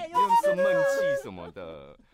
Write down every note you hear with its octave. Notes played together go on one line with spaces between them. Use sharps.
B5
A#5
D5
C#5